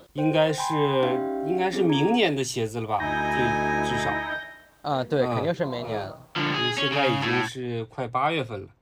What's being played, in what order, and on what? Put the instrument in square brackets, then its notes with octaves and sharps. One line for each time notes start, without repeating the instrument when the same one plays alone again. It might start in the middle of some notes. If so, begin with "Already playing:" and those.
[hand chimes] C5 G5
G5 G#5 B5 C6
C6
C#4 D#4 G4 E5 F5 G5
C4 C#4 F4 G#4 A4
A#5 G#6
[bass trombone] D2 [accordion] D#4 E4 [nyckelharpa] G#5 [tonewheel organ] G6 A#6
[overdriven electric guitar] D3 F3
G#4
C#4
C#3
A2